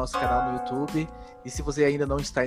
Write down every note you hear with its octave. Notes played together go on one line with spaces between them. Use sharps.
B3 C#4 C5 F#5